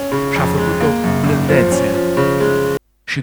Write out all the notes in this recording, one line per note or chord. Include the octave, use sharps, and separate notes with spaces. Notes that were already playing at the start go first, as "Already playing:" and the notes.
Already playing: C#4
C#3
F2
G#3
A#3
F#2
G#1
F3
C#4
F3
C#3
G#3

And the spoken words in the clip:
și-a făcut-o cu blândețe și